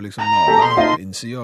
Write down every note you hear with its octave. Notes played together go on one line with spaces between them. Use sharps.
A#5
G4 A4
C6
D#4 F4